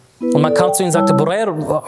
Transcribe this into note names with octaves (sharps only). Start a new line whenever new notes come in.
B3 E4 B4
A4 D5
G5
G3 E4 C#5 A5 E6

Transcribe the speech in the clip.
Und man kam zu ihm und sagte, Burair,